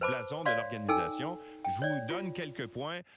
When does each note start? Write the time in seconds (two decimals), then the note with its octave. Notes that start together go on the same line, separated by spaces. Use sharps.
0.01 B4 C5 A5 B5 D6
0.46 C#5 D5 F5 C6
0.88 D#4 A4 G5 G#5 E6
1.65 G5
1.82 C#5 D5
2.10 F4